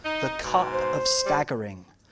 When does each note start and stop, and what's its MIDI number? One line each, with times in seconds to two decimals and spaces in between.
0.05 0.39 63
0.43 1.01 44
0.43 1.01 47
0.72 1.38 72
1.26 1.38 49
1.26 1.38 55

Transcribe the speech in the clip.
the cup of staggering,